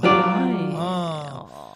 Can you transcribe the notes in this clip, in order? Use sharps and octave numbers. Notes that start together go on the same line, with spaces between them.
F#3 F4 D5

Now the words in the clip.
はい。あ